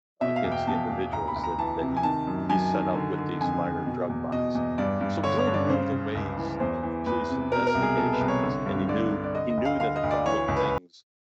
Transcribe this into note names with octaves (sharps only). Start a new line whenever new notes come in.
B2 E5
F5
E2
G5
E2 A5
E2
D2 A#5
B5
D2
A#5
E3 A5
C3
G#5
D#3 A5
F#2
F#2 G#5
D#3
D3
D3
F2 G#5
F2
B2
E2
B2 D#5
E2
G2 D5
G2
D3 C#5
C#5
G2
D5
C#3 C5
C#3
C#2
E3
E2 C5
E3
E2 B4
C3
B2 A#4
A#4
C2
G#4
B2 A4
B4
C2
C#5
D3
G2
D3 D5
D3
D5
D3 D#5
D#5
D2
F5
D3 F5
D#5
D2
D5
E3 C#5
C#2
B4